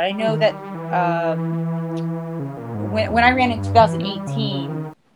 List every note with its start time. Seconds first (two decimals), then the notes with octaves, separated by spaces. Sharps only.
0.10 G3
0.28 D#3
0.51 G3
0.75 E3
2.40 C#3
2.57 A#2
2.75 G#2
2.93 G2
3.10 E2
3.33 G2
3.57 G2
3.80 E3
4.03 G3
4.27 C#3
4.51 C#3
4.68 D#3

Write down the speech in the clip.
I know that um, when when I ran in 2018,